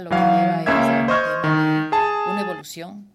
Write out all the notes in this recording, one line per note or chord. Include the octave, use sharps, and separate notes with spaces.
E3 F#3 F5
C#2 A#3 C#4 E5 G#6
C5 D#5 C#6 F6 G#6
D#3
G#4 A5